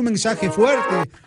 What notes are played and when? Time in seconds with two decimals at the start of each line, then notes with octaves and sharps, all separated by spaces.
0.21 C#3 E3
0.37 D#3 D#4
0.58 C4 C5
0.70 C4 A#4 C5 C#5
0.87 C4 D4 F4 G#4 A#4 C#5